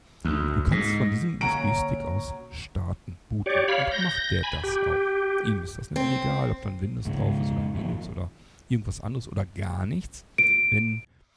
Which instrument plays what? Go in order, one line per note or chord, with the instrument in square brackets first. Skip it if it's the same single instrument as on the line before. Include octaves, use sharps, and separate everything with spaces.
[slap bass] D2
G#2
[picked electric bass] B1 D3 A#3 [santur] F#3 C#4 C#5 [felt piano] A#5 D7
[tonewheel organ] G4 C#5 D5
C#5 F5 B5
G6 A#6
G#5 B5
G4
[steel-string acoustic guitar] C4
[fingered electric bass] C#2 G#2 C#3 G#3
G1 F2 A#2 D#3
[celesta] D7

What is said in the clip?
du kannst von diesem USB-Stick aus starten, booten. Und dann macht der das auch. Ihm ist das nämlich egal, ob dann Windows drauf ist oder ein Linux oder irgendwas anderes oder gar nichts. Wenn